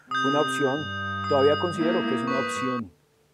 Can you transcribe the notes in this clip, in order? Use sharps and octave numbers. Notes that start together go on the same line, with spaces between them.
C3 D#6 G6
G2
D#6
A#3 E4
B4 C#6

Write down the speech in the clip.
Fue una opción, todavía considero que es una opción.